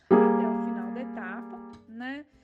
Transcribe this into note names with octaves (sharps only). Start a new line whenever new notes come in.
G3 A#3 G#4